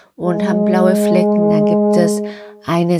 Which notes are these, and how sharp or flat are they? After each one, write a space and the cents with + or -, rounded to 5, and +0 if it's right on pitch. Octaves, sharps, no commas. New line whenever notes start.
G#3 +5